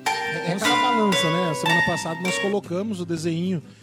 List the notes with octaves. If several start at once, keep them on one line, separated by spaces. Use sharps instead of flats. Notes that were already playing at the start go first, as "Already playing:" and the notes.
A#4 G5 A5
D4 B4 F5 C6
B4 C#5
A5 A#5
A#4 C#5